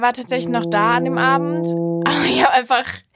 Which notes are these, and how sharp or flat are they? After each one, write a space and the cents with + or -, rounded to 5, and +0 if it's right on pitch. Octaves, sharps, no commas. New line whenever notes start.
E3 +40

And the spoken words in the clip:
war tatsächlich noch da an dem Abend. Aber ich habe einfach,